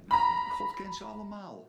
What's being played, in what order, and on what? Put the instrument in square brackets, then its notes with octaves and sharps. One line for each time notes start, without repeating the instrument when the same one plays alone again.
[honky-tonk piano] A#5 B5